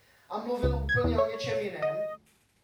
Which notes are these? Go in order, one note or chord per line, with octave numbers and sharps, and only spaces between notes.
C#2
G#6
E2
C#5
D#5